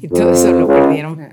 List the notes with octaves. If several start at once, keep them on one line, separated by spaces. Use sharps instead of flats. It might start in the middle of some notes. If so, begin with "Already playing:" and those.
F2
C#2